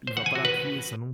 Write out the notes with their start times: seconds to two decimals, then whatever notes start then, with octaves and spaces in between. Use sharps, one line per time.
0.07 C5
0.17 F#5
0.26 G#5
0.35 F#4
0.45 B4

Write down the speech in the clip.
il va pas l'appuyer ça non